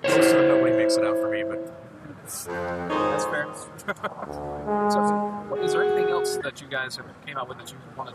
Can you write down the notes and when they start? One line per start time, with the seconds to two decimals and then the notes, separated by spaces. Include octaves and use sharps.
0.04 E4 C5 C#5
2.47 F2
2.90 G#2 D#3 D#4 G#4 C5 C#5
4.26 D2
4.66 G#3
5.53 F#4 G#4